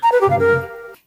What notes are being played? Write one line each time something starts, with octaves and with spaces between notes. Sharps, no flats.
A#5
B4
G4
F5
A#4